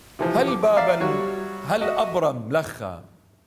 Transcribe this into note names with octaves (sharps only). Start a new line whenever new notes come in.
C3 E3 F3
D6
D5 E5 F5 A#5
F#3 G3 F#4 C#5
F#4 D#5 E5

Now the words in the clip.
هل بابا هل أبرم لخا؟